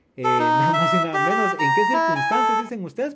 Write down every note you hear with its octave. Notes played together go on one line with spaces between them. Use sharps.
A4
D#4
E5
G4
G4
A#5
E4
G#5
A4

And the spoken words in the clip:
Eh, nada más y nada menos. ¿En qué circunstancias dicen ustedes?